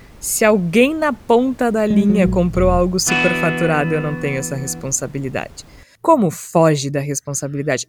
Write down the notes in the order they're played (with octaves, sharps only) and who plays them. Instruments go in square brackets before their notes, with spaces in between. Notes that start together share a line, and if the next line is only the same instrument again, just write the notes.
[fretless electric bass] G#3
F#3
A#1
E1
[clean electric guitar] E3 B3 D4 F#4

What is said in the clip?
se alguém na ponta da linha comprou algo superfaturado, eu não tenho essa responsabilidade. Como foge da responsabilidade?